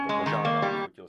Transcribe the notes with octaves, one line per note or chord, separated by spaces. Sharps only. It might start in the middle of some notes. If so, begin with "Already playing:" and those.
Already playing: C#4
G#3
D#3
A#3
G3